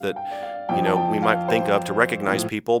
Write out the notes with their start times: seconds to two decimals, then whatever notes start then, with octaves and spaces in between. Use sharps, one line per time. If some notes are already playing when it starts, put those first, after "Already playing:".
Already playing: G2 G3 F5
0.16 G5
0.31 D5
0.43 F5
0.69 F2 F3 G5
0.86 A5
0.96 G5
1.22 F5
1.48 C5
2.28 A2 F3